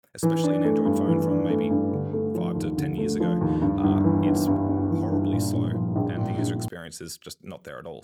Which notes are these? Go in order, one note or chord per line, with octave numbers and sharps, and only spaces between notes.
E3
D4
A3
G2
E3
D4
A3
G2
D3
A3
F3
D#2
D3
A3
F3
D#2
G2
G1
E3
G1
G2
G1
E3
G1
A#2
A#1
F3
A#1
A#2
A#1